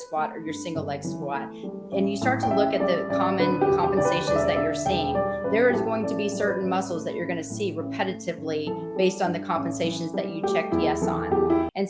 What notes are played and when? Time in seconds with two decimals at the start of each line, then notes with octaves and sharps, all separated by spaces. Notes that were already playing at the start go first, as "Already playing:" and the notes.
Already playing: B4
0.16 A3
0.46 G2
0.75 G1
1.04 E3
1.34 A3
1.63 G3
1.92 A1
2.22 A2
2.43 G5
2.51 A1 E5
2.80 G3 D5
3.09 A1 D5
3.39 D3 B4
3.61 G4
3.69 E1
3.83 G4
3.97 D2 D5
4.05 B4
4.27 E1 D5
4.36 E5
4.43 D5
4.56 D3 E5
4.85 E1 G5
5.15 G3 D5
5.44 A1 B4
5.70 G4
5.73 A2 A4
6.03 A1 D5
6.32 G3
6.40 D5
6.47 B4
6.62 A1
6.91 A3
7.20 A1
7.50 A2
7.79 A1
8.09 A3
8.37 A1
8.66 E3 A4
8.96 G3
9.25 G2
9.55 A1
9.84 E3
10.14 G3
10.43 A3 G4
10.72 E2 E4
11.02 E3 A4
11.30 E2 G4
11.50 E4